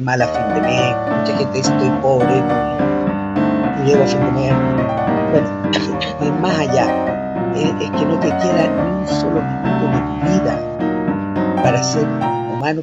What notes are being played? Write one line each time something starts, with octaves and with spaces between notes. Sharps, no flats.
D#2 D#5
D5 F#5
D#3 F#3 D5 F#5
D#5 G5
A2 D5 F#5
A3 D4 D5
G2
D3 A3 C4
D#2
D3 F#3 A#3 D5 F#5
D2 D5 F#5
D3 G3 C4
G2
D3 A3 C4 D#4
C2
A#2 G3 D4
D2
C3 F#3 A3 C4
A2 D#5
G5
D5 F#5
G3 A#3 D#4
D#5
G2 D5
D#3 G3
D#2
D3 F#3 A#3
F#2 D#5
D5 F#5
F#3 C4 D#4
D#5 G5
C2 D#5
A#2 F#3
G2
F#3 A3 C4
F#2 D#5
F#5
D#5
D#3 A3 C4
D#5
D2 D5
D3 A3 D4
C2
C3 F#3 A3 D4
D2
D3 A3 D4
A#2 D#5
F#3 A#3 D#4
G2
F#3 C4 D#4
G5
C3 D5 F#5
D#3 A3
A#2 G5 A#5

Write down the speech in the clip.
mal a fin de mes. Mucha gente dice estoy pobre, no, no, no llego a fin de mes. Bueno, es más allá. Es, es que no te queda ni un solo minuto de tu vida para ser humano,